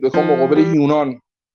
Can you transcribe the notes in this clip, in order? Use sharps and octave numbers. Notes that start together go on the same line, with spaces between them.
F3
G3